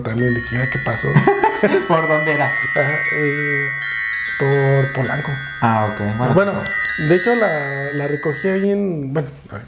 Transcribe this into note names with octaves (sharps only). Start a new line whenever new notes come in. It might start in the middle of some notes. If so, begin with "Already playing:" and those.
F6
A#6
C#6 A6
F6 A#6
B6
C#6 A#6
F#6
C#6
C#6
C#6
C#6
E6
E6
E6
C#6 B6
F#6 B6
C#6 B6
C#6 A#6
C7
D#6 B6
G6 C7
G6 B6 C#7
G6 B6 C#7
F#6 C7
F#6 B6
F#6 A#6
F#6
F6 A6
C#6
F6 G#6
F6 G6
D#6
G6
D#6
D#6
G6
F#6 G6
F#6
D#6
D#6
D#6
D#6
F#6
D#6
D#6
G6
G6
B6
D#6 A#6
A6
F#6 G#6
D#6 A6
F#6 G#6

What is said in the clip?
también de que ya qué pasó. ¿Por dónde era? Ajá, eh, por Polanco. Ah, ok. Bueno, Bueno, de hecho la, la recogí ahí en, bueno,